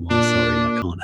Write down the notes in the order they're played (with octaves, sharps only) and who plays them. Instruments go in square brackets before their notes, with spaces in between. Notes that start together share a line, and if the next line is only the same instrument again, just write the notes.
[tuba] A#2 [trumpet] D4